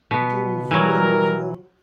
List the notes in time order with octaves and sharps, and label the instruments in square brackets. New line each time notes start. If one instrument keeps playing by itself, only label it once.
[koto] B2 B3
[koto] E3 F#3 [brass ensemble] G3 A#4